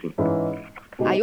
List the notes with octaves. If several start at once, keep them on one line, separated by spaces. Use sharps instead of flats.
G#2 E3 G#3 C#4 E4
B2 G#3 D#4 G4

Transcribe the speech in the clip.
sim. Aí